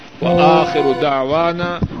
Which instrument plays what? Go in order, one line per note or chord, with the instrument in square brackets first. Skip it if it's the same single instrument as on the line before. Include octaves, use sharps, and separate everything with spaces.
[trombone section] F3 [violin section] F4 B4 F#5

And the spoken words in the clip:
وہ آخر دعوانا